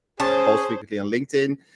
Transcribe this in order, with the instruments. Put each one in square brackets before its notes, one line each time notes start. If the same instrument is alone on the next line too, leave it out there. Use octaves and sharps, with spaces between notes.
[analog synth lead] C#4 [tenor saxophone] G#4 [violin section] C5 [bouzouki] A5